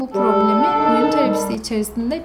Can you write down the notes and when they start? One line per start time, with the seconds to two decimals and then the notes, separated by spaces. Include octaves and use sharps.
0.14 G3 A4
0.36 G3
0.57 D4
0.79 D#3
1.01 D#3
1.22 G3